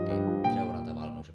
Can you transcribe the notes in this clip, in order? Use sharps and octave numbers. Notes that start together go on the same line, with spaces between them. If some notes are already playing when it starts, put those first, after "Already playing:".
Already playing: G2 F3 D#5
G2
F3
A#2 G5